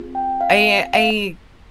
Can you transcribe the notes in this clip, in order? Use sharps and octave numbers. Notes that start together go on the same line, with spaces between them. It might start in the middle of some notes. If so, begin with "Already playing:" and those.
Already playing: C4 F4 G#4
G5
F5
F5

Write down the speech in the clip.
ไอ้ไอ้